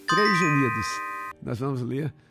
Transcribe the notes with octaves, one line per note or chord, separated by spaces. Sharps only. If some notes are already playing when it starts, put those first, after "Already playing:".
C6 D#6 G6 A6
A#6
B6
D7
D#7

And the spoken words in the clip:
três gemidos. Nós vamos ler